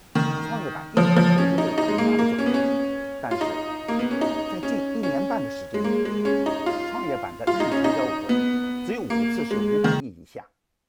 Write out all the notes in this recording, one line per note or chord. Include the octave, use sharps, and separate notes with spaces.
D#3
F3
F3
C#4
D#4
D#4
G#3
A#3
A#3
C#4
B3
C#4
F4
D#4
A#3
B3
C#4
D#4
C#4
C#4
G#3
A#3
G#3
C#4
D#4
F4
F4
D#4
C#4
D#4
B3
A#3
G#3
D#3